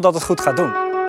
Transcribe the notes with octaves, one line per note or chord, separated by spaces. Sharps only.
G#4
F#4
F#4
F#4
F#4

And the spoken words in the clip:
dat het goed gaat doen.